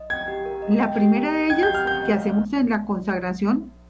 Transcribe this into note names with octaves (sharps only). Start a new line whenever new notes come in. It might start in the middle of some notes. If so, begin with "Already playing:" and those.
Already playing: D#5
G5 G#6
G4
A#4
D#5
G5
G4
A#4
D#5
G5 G#6
G4 G6
F6
A#4 G6
D#5
F5